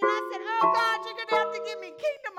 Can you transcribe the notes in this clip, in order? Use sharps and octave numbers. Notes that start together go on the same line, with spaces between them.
F4 F#4 G#4 C5
F#4 E5 A5 A#5 C#6
A#4 D#5 B5 E6